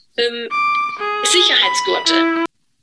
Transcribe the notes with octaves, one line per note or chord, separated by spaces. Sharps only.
D6
G#4
B5
E4